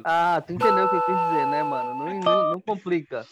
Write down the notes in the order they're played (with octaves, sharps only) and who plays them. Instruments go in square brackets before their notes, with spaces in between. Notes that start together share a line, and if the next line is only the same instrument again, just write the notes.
[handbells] B4 E6 [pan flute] A5
[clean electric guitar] D#5 [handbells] D6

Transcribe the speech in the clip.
não? Ah, tu entendeu o que eu quis dizer, né, mano? Não, não, não complica.